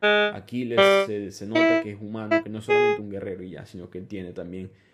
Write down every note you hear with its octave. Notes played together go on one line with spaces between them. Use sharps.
G#3
G3
E4
E4
G#4